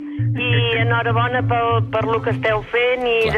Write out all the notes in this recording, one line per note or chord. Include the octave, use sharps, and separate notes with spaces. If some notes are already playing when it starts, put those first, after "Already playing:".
Already playing: D4
A#2
A#2
A#2 C#4
A#2 B3
A2 C#4
A2
B2 C4
B2